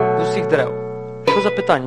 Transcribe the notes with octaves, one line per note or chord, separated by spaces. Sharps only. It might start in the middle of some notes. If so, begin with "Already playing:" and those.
Already playing: B2 F#3 A3
B4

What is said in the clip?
з усіх дерев? Що за питання?